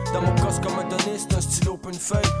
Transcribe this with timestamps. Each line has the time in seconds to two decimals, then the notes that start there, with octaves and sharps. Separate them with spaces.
0.21 A#2 F3 A3 C#4
0.68 F3 A3 C#4